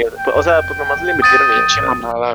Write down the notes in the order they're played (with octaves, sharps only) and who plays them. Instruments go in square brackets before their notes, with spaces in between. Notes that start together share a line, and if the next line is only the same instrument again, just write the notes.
[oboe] G5
[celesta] D#6 A6 D#7